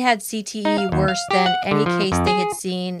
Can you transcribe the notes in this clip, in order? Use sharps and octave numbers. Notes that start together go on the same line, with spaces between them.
D#4
F5
D#2
F5
G4
F#5
D3
F3
F2
G#4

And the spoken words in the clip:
had CTE worse than any case they had seen